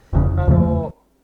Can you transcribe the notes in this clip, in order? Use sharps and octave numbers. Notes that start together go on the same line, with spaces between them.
F1 E2 C#3
E2 C#3 F3 A3